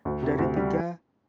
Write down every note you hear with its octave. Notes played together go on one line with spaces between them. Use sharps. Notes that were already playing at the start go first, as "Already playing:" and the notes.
D2
C3
D2
G3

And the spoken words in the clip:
dari tiga